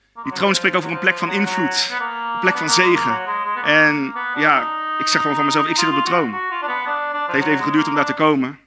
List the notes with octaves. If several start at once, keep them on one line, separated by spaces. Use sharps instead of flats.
A#3
G#3
F#3
F3
F#3
F3
F3
G#3
F#3
F#3
B3
A#3
D4
B3
A#3
G#3
A#3
F#3
G#3
G#3
B3
A#3
B3
D4
D#4
F4
F4
F#4
F#4
F4
D4
B3
D4
D4
F3
F#3
G#3
A#3
D4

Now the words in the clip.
Die troon spreekt over een plek van invloed, een plek van zegen. En ja, ik zeg gewoon van mezelf, ik zit op de troon. Het heeft even geduurd om daar te komen.